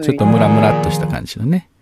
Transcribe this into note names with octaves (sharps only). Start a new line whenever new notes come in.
A#2 D#3 F3 B3 G#4